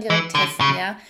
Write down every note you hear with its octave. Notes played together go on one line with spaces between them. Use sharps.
E3
D3
C#3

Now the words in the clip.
direkt testen, ja.